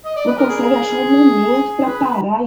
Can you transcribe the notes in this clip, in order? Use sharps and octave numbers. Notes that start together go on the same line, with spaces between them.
D#5
D5
B4
A#4
G#4
B4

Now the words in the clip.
não consegue achar um momento para parar.